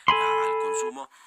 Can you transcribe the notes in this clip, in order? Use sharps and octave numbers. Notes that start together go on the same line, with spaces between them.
A4 G#5 B5 C6